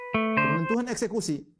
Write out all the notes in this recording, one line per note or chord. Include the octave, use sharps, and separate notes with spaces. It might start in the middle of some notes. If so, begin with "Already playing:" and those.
Already playing: B4
A3
D3 C5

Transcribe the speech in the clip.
Kemudian Tuhan eksekusi.